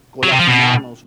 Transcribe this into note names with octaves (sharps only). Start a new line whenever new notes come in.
F#3
C3
F3
B2